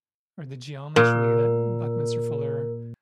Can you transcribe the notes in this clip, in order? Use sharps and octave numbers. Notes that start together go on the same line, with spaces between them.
A#2 A#4